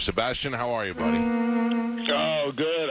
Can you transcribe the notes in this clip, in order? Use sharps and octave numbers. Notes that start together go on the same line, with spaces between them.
A#3 B3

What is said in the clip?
Sebastian, how are you, buddy? Oh, good.